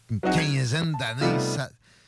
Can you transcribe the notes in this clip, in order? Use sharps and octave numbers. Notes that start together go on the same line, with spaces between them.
F#3 C4 D#4 F#4 G#4
G#6
A5
C3 G3 A3 B3 D#4 F4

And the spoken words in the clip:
Une quinzaine d'années, ça,